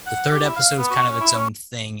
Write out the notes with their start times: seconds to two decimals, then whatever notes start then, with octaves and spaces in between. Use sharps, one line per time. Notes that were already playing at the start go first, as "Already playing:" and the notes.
0.07 F#5
0.31 G4
0.45 E4
0.56 F5
0.78 B3
0.90 F#4
1.07 C#4
1.20 E4
1.34 C#4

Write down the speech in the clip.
The third episode is kind of its own thing.